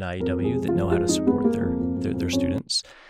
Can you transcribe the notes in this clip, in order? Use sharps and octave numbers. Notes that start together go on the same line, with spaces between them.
F2 A#4
F2 G#4
G#3
F4
F3
G#3 F4
F2 D#4
G#3 B3
G#3 A#3
F2
F2
F2
F2
F2 C#4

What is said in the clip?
IEW that know how to support their their, their students.